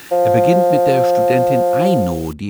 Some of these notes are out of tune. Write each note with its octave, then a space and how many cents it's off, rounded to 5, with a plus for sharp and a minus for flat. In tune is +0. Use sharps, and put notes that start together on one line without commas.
F3 +15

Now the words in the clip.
Er beginnt mit der Studentin Aino, die